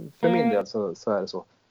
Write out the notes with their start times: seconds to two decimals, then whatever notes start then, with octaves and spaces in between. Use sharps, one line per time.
0.23 A#3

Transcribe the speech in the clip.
för min del så, så är det så.